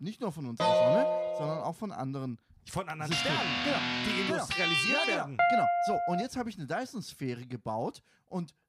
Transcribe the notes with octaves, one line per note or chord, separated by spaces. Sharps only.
F3 B4 D#5
B2 F5
G4
F5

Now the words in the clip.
Nicht nur von unserer Sonne, sondern auch von anderen Von anderen Systemen. Sternen, Genau. die Genau. industrialisiert ja, genau, werden. Genau. So, und jetzt habe ich eine Dyson-Sphäre gebaut und